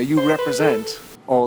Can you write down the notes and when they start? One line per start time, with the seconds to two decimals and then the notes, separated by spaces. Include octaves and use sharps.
0.17 C5
0.39 B4
0.60 A4